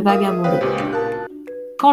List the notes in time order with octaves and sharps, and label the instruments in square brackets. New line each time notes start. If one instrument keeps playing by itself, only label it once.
[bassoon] A#3 [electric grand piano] E5 F5 D#6
[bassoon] G#4
[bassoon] C4 [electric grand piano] B4 F5 G5
[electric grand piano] C#2 A#2 [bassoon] G4
[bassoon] A#3 [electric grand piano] A5 F#6